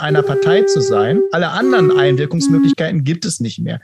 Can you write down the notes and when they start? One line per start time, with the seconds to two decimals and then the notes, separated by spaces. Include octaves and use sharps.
0.09 G4
0.16 G#4
0.23 G4
1.61 F#4
2.38 C#4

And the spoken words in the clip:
einer Partei zu sein. Alle anderen Einwirkungsmöglichkeiten gibt es nicht mehr.